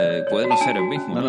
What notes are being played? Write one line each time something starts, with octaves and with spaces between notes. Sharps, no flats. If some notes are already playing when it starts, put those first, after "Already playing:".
Already playing: D5
C#5
C#5
F#4
A5
D4 G#5
F#4
C#4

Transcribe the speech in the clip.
Eh, puede no ser el mismo. ¿no?